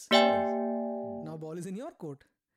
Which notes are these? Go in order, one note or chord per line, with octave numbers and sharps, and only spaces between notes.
A#3 G4 D5 E5 G5 G#5